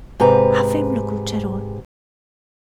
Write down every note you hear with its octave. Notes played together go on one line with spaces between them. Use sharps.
G#2 C3 B4 A#5